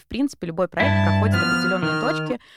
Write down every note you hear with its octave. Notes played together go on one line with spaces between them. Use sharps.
G2 E4 A5
F3 B3 F6
D#3 F6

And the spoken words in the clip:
В принципе, любой проект проходит определенные точки,